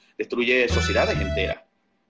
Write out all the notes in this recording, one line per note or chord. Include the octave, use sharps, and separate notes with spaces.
E2 F#3 E6 F#6 A6 D7
D2 D3 E5